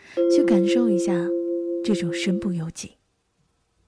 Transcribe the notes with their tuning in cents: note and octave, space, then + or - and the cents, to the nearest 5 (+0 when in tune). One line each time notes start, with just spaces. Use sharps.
F4 -40 C5 +0